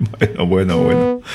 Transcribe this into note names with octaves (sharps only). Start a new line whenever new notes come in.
B3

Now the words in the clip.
Bueno, bueno, bueno.